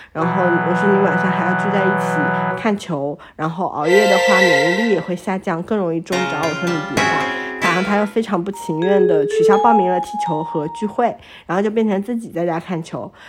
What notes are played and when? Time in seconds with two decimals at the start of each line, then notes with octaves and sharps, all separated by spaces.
0.20 B2 E3 F#3
3.84 A#4 C5 F5 A5 B6
6.12 C#3 F4 A#5
6.43 F4 G5
6.67 G3 A5
6.97 C4 C#4 E4 F#4 G#4 E5
7.20 C4
7.62 E4 A4 B4 F5
8.53 A#5
8.82 G#4
9.31 A4
9.53 G#5
10.03 G#5
10.26 A#5